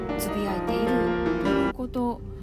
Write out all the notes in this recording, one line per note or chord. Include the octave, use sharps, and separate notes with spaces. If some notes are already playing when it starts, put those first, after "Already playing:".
Already playing: A2 F#3 A#3
D4
D#4
F3
A#3
F3
A#3
E3
G3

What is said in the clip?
つぶやいているということ